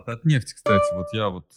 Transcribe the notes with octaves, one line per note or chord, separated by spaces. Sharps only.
D5